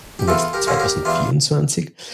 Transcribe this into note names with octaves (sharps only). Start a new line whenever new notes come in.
G4
E2 F4 A4
G4 A#4
D3 F3 A#3 C#4
G4 A#4
E2 D4 F4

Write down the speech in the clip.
Wesley 2024.